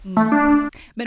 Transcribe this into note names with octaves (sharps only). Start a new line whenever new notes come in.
A3
D4